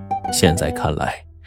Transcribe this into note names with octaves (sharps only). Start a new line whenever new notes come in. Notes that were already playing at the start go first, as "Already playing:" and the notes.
Already playing: G2
G5
G5
B3 F#5
G5
E5
B3 F#5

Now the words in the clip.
现在看来，